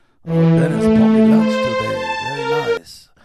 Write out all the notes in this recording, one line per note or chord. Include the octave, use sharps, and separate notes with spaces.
E3
A3
C5
A5
A#4